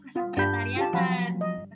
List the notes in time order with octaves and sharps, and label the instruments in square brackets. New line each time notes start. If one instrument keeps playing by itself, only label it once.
[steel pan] F4
[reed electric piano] G2 G6 [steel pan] D4 G4 B5
[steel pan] F4 G4 A5
[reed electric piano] F3 F#3 [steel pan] F4 F#5 B5
[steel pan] D#5